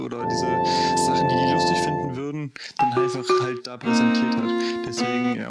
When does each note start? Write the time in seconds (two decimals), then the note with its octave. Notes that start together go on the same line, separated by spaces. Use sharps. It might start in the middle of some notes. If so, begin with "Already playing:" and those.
0.20 G1 F2 C3 F4 A5
2.79 G#5
2.97 F#4
3.29 F#4
3.83 A#3 C4 D#4
4.41 F4
4.96 B3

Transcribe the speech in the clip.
oder diese Sachen, die die lustig finden würden, dann einfach halt da präsentiert hat. Deswegen er